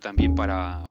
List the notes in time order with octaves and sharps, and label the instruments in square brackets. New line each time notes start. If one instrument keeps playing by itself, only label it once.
[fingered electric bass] D#2 B3 C#4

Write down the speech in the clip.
también para,